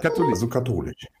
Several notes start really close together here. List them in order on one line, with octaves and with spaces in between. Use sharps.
A#4 A4 F#4 A#5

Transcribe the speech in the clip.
Katholik. Also katholisch.